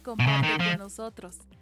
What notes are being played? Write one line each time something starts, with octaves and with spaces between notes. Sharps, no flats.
B2
C#3
D#3
F3